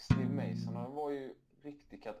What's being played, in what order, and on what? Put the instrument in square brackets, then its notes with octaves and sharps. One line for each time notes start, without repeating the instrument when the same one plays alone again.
[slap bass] A#2 F3 G#3